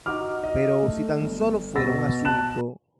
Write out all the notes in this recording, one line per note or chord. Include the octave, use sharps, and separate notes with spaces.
D#4 F#4 D6 F6
D#5
A3
G1
B2 F#4 E6 A6 A#6
A5 F#6 E7